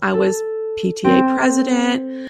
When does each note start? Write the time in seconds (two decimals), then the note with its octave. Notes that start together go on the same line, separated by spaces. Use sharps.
0.14 A4
1.04 C4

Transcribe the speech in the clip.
I was PTA president.